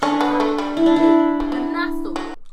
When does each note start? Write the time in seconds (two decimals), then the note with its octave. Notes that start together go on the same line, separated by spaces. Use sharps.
0.02 C#4 D4
0.21 B3
0.40 A3
0.58 G3
0.77 E4
0.86 D4
0.96 E4
1.40 G3
1.52 F#3
2.16 F#3